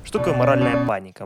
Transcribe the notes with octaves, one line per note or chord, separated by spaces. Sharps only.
B2 D5
C#4
B2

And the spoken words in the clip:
Что такое моральная паника?